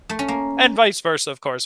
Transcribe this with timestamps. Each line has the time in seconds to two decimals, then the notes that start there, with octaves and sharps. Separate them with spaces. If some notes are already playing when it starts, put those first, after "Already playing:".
0.09 A3
0.19 C#4
0.28 A#3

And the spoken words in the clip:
And vice versa, of course.